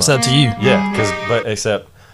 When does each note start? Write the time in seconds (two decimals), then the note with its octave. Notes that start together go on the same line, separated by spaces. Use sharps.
0.13 A#3
0.59 G3 G#4
0.93 D#4 G4